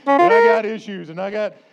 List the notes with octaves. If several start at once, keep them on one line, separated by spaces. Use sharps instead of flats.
C#4
F4
A#4